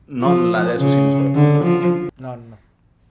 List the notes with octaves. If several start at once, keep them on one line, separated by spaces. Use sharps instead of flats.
F3
C#3
D3
F3